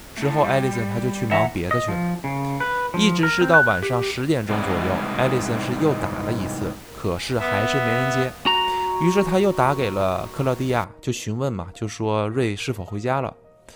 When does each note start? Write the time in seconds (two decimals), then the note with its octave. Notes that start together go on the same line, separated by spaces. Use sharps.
0.18 A3 E4
0.43 G3
1.31 E3 E5 F#5 A#5
1.71 D#5
1.88 F3
2.24 C#3
2.60 B4
2.94 F3
3.23 A#4
3.41 C4
3.54 F#6
3.83 G4
4.49 G#2 C3 E3 G3 G#3 B3
7.39 B3 E5
8.46 F#4 A#5